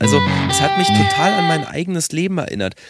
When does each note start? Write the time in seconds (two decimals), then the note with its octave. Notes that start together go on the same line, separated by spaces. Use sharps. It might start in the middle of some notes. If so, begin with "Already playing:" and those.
0.04 B4
0.27 F#2 C#3
0.50 G4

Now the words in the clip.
Also es hat mich Mm, nee. total an mein eigenes Leben erinnert.